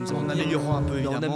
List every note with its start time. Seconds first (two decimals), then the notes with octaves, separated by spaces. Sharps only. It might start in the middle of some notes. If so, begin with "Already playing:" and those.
Already playing: F#3
0.09 D3
0.25 E1
0.40 D3
0.57 D3
0.72 E1 C#3
0.82 E2